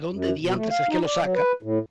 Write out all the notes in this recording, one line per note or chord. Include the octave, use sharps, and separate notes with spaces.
F#2
B2
A3
F5
D#4
D5
F#3
B4
A2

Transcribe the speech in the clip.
dónde diantres es que lo saca,